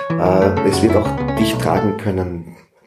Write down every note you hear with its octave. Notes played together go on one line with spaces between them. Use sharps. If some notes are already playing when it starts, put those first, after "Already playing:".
Already playing: C#5
E3
F#2
A3
C#3 A4
F#2 F#4
F#2 E4
C#2 C#4
C#2 B3
C#4
A3 E4
B1
B1
A4